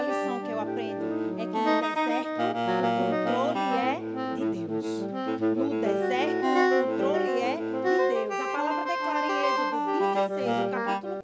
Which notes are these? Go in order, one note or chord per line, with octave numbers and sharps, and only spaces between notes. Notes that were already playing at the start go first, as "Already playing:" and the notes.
Already playing: D4
G4
G3
D4
A2
G4
D4
A2
D#4
F#3
D#4
A3
D#4
D#4
D#4
D#4
D#4
A#2
A#2
F#3
A#2
F#3
D#4
A#2
C4
G3
C4
A2
A2
C4
A2
A2
A2
A2
A2
G3
C4
A2
A2
A2
A2
G3
F#4
A2
F#4
C4
F#4
C4
A2
G3
F#4
C4
A2
A2
C4
F#4
C5
G4
G4
C5
D4
C5
C5
D4
C5
G4
C5
D4
D4
G4
G3
G3
G3
A#2
G3
A#3
G3
G3